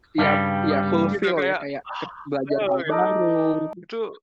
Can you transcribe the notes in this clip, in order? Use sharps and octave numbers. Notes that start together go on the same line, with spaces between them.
G2 C#3 G3
D#4 A4 D5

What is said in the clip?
iya, iya, Hmm, gitu fulfill ya, kayak kayak belajar oh, hal gitu. baru. Itu